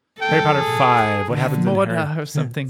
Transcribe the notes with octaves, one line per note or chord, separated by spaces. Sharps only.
A4 G5
G#4
D3